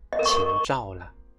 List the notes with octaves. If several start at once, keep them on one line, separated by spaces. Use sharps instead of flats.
D#5
A#4
C#6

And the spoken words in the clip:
前兆了